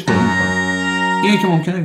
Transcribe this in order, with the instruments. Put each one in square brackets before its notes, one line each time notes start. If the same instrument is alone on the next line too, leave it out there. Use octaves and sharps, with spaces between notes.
[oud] F#2 [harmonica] A#4 A#5 [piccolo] A#6